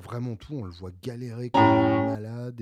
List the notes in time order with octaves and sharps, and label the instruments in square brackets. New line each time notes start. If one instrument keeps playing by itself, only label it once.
[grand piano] A2 A#5 [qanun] C#4 G4